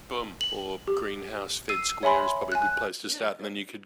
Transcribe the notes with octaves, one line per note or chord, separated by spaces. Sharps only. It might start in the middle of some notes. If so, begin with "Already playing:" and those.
F#7
G4
E6 C7 D#7
C#5 E5 G#5 B5 C6
G#5 F#6